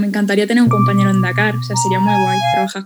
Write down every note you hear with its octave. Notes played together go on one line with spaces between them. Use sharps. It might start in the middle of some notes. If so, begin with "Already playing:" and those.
B2 D6
A#5
G#5
F5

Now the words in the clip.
Me encantaría tener un compañero en Dakar, o sea, sería muy guay trabajar